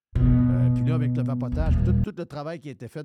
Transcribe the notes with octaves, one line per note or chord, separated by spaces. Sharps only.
B2
D#2
D#1